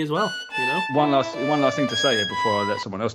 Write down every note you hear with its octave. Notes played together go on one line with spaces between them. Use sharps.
F#6
A5
E4
D5
G#6
B5